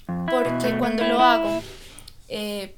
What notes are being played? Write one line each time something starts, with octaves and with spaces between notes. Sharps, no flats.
F2
E4
B2
A3
A3
E4
E4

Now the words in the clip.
porque cuando lo hago, eh,